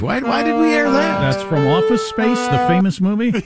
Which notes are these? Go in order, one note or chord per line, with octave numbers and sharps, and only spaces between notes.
A#3
G3
A4
B3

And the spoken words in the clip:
Why why did we air that? That's from Office Space, the famous movie.